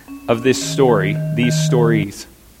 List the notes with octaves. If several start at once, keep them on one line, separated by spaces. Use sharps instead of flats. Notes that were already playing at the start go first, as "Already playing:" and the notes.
C#4
C#4
D#3
D#3
D#3
D#3
D#3